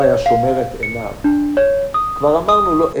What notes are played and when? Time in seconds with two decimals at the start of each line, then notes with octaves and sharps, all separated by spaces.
0.01 C#5
0.26 F5
0.83 C#7
1.24 D4
1.57 C#5
1.94 D#6
2.49 D#6